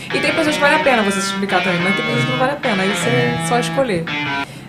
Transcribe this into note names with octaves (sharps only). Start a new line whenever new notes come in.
E3
F3
F#3
F#3
G3
F3
F#3
F3
D#3
E3
F3
E3
D3
C#3